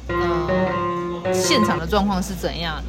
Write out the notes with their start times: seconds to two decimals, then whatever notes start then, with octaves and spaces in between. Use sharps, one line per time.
0.09 F3
0.48 F#3
0.67 F3
1.25 F#3
1.44 F3
1.63 F3